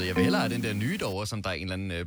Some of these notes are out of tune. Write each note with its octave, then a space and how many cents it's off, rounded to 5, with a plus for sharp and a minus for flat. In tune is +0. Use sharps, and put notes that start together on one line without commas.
F#3 +0 C4 -10 A#4 -15